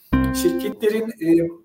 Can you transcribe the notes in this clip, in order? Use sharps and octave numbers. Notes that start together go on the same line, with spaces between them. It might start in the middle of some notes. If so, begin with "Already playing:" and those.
C2 C4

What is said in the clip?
şirketlerin e,